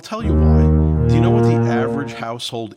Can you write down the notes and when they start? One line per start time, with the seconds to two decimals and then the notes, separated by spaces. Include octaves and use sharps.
0.21 D#2
0.95 A#2